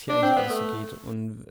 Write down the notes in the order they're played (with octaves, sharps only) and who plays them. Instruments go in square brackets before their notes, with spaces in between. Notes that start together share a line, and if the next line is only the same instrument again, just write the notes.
[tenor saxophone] D4
C4
B3
A3